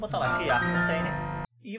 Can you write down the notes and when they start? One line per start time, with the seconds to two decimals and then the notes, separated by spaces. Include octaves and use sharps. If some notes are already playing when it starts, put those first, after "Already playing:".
0.24 A#1 D6 F6
0.49 D#6 G6
0.61 F3 A#6
0.74 F6 A6
0.99 G1